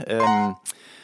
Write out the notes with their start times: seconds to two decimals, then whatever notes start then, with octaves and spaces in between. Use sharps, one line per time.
0.20 C6
0.23 A#5
0.27 F#5